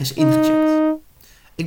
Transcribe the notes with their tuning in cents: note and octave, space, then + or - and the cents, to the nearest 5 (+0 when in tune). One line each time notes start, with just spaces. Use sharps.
D#4 +0